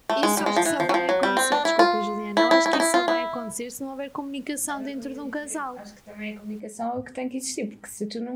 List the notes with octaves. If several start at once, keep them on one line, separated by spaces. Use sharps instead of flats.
A3
G#3
G3
G#3
F3
E3
F3
F#3
F3
F#3
G3
C4
D4
E4
F4
E4
E4
E4
D#4
E4
F4
E4